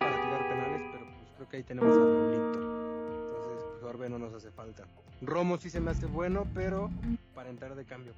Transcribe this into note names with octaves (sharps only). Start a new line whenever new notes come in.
B3 G4 G#4
A#3 D#4
C2
D4
F#3
D2
G#2
F3
C4
A#1
A#3